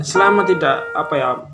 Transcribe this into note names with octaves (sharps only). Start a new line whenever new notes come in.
A#4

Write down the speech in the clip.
selama tidak apa ya